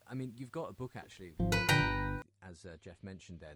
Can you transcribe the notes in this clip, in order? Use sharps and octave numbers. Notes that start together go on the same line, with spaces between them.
G#1 F3
B4
A#2 D3 F3 B4 G5 A#5
G1